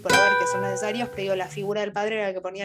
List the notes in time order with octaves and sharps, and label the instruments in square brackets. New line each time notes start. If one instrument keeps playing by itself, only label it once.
[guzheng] B4 G5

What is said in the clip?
por haber que son necesarios, pero digo, la figura del padre era la que ponía